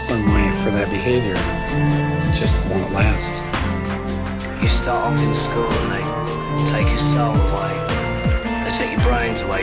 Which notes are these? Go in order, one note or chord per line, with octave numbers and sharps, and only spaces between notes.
G3
D3
F3
G3
D3
D#3
D#3
D3
D3
D#3
A#3
A#3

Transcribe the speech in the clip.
some way for that behavior, it just won't last. You start off in school and they take your soul away. They take your brains away.